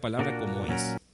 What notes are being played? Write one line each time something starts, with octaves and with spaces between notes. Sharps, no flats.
A#2 A#3 D4 F#4 A#4
A#2 F#3 C#4 F#4 A#4